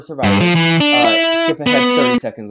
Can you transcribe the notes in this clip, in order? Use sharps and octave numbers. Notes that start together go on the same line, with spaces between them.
G2
F3
E3
D4
E4
B3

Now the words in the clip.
Survivor. Uh, skip ahead thirty seconds,